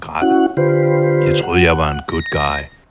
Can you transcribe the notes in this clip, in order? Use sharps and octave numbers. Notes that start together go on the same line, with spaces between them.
C#4 E4 F#4 F#5
D3 F4 G4 B4 C5
F#5
A#6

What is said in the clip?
græd. Jeg troede, jeg var en good guy.